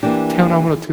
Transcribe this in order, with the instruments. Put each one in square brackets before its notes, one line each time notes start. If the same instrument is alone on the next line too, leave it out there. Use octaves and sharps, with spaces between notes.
[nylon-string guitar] E3 A#3 D4 G4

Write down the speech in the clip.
태어나면 어떻게